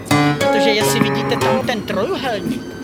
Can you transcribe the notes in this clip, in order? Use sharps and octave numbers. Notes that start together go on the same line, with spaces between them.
D3
C#4
C#3
C3